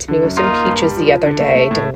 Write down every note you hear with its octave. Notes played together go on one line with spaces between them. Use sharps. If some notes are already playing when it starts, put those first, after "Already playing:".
D3
F#2
A#3 D#4 F4
A#3
G2
G3
F3
F3
D3
A3
A3
A2